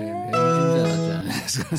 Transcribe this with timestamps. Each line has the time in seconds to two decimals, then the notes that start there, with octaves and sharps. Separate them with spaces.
0.33 E3 B4 E5
0.85 G#4